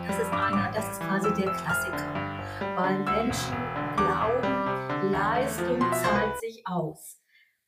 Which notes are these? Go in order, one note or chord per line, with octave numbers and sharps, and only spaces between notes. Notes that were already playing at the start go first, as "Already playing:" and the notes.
Already playing: F2
G3
G2 D6
E6
A1 D6
G3
E3
F2 E6
F1 E6
F1 F6
D3
G2
G1
G3
D3
D2 E6
E1
E1
D3
E2 D6
E1
G3
C3
D3
E2
A3
F3
B2 C6
E5
C2 C5
B4